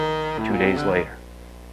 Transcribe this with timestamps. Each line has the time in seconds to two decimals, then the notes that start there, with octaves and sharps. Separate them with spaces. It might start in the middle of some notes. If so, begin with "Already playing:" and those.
Already playing: D#3
0.38 A2
0.51 A#2
0.64 C3
0.77 D3
0.90 D#3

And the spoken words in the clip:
two days later.